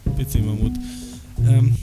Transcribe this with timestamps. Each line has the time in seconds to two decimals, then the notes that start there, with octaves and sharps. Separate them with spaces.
0.06 C#3
0.34 G2
0.62 B3
1.38 A#2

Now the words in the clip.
Pici mamut. Um,